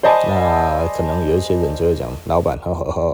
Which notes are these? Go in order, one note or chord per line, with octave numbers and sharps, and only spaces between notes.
C5 D5 D#5 G#5 A5 B5